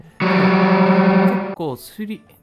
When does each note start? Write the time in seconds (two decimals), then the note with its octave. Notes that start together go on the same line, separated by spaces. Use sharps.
0.22 F#3 G3